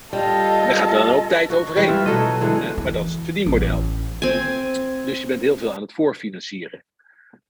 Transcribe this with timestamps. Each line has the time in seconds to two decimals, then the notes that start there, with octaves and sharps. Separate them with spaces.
0.13 G3 F4 A4 D#5
1.50 F#4
1.76 E3 G3
1.88 F4 E5
2.06 B2 F#3 A4 D#5
2.41 D3 E3 G#3 D4
2.78 E3
3.46 A1
4.22 C4 G#5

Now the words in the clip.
daar gaat wel een hoop tijd overheen. maar dat is het verdienmodel. Dus je bent heel veel aan het voorfinancieren.